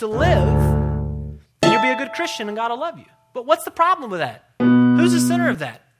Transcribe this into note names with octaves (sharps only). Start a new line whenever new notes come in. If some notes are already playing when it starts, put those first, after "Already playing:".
D2 G#2
E5 A5
B2 B3